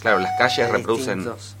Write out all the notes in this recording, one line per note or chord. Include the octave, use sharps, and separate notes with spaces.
F#5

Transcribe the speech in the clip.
Claro, las calles reproducen